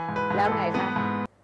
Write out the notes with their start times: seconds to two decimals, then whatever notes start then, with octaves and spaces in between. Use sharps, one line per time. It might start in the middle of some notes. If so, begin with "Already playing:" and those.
Already playing: E3 G#5
0.09 G#2
0.16 B4
0.30 G#2
0.46 A4
0.52 E3
0.74 B3 B4
0.96 G#2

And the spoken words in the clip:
แล้วไงคะ